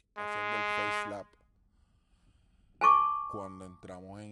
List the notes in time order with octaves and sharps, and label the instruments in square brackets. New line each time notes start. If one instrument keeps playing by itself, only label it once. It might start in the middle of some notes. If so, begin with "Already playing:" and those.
[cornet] G#3
[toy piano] G#5 A5 C#6 D6